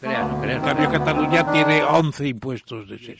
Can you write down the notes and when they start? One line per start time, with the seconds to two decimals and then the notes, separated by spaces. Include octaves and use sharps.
0.05 A3
0.13 A#3
0.20 D2 B3
0.51 D#3
0.62 C4
0.77 C4
0.83 D2 B3
0.99 B3
1.11 B3
1.15 D#3 C4
1.31 C4
1.46 D#3 D4
1.78 D#3